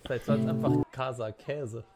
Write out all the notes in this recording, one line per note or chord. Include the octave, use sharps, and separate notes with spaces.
A2 C3
B2 D3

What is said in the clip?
Vielleicht soll es einfach Casa Käse.